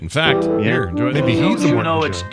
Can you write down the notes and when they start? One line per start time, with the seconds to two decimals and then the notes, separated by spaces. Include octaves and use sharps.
0.25 E2 E3 G3 G4
0.47 A4
0.69 G4
0.92 D4
1.13 E2 E3 G3 C4
1.35 D4
1.58 D4